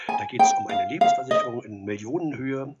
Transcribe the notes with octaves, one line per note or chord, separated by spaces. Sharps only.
G#5
G5
F5
F5
D#5